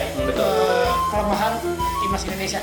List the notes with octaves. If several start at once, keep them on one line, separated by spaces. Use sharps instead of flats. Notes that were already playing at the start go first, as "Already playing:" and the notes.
D5
E5
A4
B4
C6
G#5
D#5
F5
F4
B5
C#6